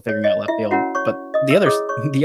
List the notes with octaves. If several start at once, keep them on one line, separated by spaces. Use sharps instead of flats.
C#5
D#5
E4 E5
C#4 E4 F#4 A#4 C#5 F#5
C#5 C#6
D#5 D#6
E5 E6
E4 G#4 C#5 D#5 D#6
C#5 C#6